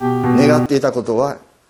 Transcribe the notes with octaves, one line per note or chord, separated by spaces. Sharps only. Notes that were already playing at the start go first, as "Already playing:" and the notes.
Already playing: B2 G4 G5
B2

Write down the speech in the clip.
願っていたことは